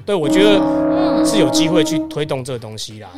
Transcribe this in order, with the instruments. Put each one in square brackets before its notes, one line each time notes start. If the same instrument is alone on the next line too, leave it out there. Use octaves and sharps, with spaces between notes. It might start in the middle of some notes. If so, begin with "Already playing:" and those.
[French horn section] E3 C#4 [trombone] D#4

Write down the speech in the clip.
对，我觉得嗯是有机会去推动这个东西啦。